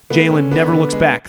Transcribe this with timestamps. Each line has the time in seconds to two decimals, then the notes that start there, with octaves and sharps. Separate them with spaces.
0.10 A3 B3
0.31 D3 C#4
0.51 D3 B3 D4
0.72 D3
0.92 G#3